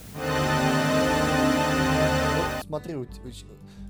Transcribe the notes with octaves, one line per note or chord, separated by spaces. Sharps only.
D#2 D3 C4 D#5 A5 F#6